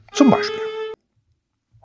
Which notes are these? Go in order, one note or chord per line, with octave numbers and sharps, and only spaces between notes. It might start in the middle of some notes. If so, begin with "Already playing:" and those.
G#4
A4